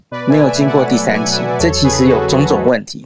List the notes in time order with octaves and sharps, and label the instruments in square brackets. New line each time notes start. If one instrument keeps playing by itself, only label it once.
[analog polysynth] B2 B4 D5
E5 G#5
A3
E5 G#5
A3
D5 F#5
F#3
A3 G#5
F#5
F#3 E5
D5
E2 A4 C#5
C#3 G#4 B4
G#4
F#3 F#4 A4
F#3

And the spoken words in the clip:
没有经过第三期，这其实有种种问题。